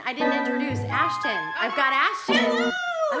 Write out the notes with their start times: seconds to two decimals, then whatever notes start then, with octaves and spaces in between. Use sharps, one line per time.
0.20 B3 C#4 D#5 A5 G6 B6
0.70 G#2 B2
0.89 G#5 C6 D#6
1.23 A5 C6 G#6
1.70 C#6 E6
2.28 A#3 B3 A#4 D#5 A5